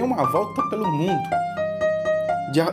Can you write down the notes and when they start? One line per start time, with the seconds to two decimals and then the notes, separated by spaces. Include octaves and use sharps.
0.24 D6
0.35 C6
0.59 D6
0.84 A#5
1.08 G5
1.32 F5
1.57 D#5
1.81 D#5
2.05 D#5
2.29 F5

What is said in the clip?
uma volta pelo mundo de,